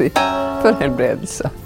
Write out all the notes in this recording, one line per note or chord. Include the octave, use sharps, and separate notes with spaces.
F#3 C#4 E5 G5 G#5 A#5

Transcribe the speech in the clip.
for helbredelse.